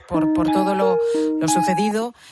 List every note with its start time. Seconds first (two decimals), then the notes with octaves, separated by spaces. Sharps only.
0.14 D#4
0.48 G#5
0.82 A#4
1.14 D#4
1.48 G#5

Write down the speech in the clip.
por, por todo lo, lo sucedido,